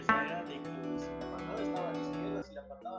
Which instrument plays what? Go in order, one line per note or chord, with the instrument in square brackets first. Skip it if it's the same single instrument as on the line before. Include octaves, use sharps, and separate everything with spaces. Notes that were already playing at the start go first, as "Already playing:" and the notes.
Already playing: [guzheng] E2 E3 F#4
[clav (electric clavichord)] A3 [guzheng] D4
[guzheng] E2
F#4
E3
D4
E2
F#4
E3
D4
E2
F#4
E3